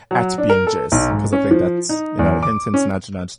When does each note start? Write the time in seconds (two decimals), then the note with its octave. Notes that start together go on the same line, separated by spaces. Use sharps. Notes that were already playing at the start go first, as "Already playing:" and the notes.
0.11 F#3
0.38 D4
0.50 A#4
0.67 A4
0.92 B1
1.11 G#2
1.33 C#4
1.51 F3
1.89 D#4
2.19 E2
2.43 D6
2.74 C#4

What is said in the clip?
at Being Jess. Cause I think that's, you know, hint, hint, nudge, nudge.